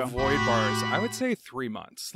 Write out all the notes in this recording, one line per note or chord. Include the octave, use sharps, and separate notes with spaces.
A2 F#4 G4 B5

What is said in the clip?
avoid bars. I would say three months.